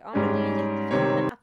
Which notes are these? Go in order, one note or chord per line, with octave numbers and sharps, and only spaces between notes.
G#2 G3 C#4
C3 D#3 G3 C4 C#5